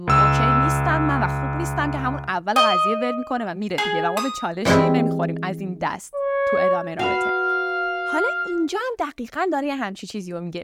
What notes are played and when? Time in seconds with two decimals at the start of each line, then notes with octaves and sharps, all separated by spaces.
0.07 C#2 E6
2.56 D#5
3.78 G#4
4.17 D#6
4.65 E3 G3 G#3 C4 E4
6.15 C#5
6.99 F#4 B4 F5